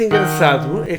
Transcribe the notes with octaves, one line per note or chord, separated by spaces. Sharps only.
D#3 F#5 G5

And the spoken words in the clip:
engraçado é